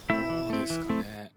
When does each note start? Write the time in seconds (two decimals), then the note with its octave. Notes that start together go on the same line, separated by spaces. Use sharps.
0.10 A3 C4 E4 E5
0.30 E3
0.50 A3 C4
0.70 E3
0.89 A3 C4